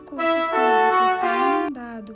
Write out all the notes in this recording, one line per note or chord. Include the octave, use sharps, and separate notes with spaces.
E4 E5
F#4 A4
F#4
F4 G4